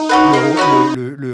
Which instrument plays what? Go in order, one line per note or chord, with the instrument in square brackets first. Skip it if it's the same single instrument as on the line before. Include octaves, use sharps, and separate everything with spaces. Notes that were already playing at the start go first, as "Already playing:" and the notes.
Already playing: [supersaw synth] D#4
[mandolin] C#4 F#4 B4
[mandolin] A#3 [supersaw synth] D#4
[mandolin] C#4 F#4 B4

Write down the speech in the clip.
le,